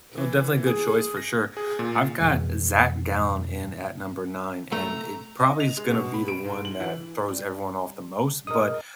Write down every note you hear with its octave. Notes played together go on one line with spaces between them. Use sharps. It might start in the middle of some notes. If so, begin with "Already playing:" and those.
E3
G#4
A#6
G#4
A#2
F2 B2 E3 G#3
A3 A#5
D#5
F7
G#3
B2
B5
D7
G#2
F#7
E3
G3
B2 G#3 D#4 A#4 D#6